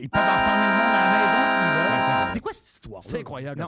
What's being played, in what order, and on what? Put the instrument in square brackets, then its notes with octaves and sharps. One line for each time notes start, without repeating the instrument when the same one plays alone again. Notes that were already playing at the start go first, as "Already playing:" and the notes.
[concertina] G#3 C4 E4 G5 A#5 F6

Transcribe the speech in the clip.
Ils peuvent enfermer le monde à la maison s'ils veulent. Ouais, c'est incroyable. C'est quoi cette histoire C'est incroyable Non.